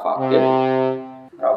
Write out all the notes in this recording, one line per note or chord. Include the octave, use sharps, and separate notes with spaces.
C3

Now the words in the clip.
fakih, ora